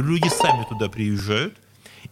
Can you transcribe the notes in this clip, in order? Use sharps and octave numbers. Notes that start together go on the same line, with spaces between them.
B5
A#4
A#5
A5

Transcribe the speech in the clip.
Люди сами туда приезжают–